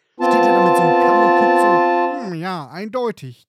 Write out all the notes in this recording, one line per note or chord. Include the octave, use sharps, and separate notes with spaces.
B3 C4 F4 A5